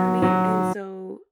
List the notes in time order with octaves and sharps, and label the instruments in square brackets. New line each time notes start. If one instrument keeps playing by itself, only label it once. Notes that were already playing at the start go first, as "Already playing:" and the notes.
Already playing: [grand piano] F#3
F#3